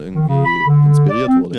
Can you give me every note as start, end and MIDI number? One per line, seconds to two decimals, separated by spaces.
0.15 0.26 51
0.28 0.41 49
0.45 0.64 83
0.67 1.06 50
1.09 1.26 74
1.27 1.38 60